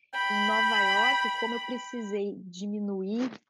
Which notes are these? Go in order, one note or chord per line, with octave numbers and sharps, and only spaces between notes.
G5 B5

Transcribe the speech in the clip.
Em Nova York, como eu precisei diminuir,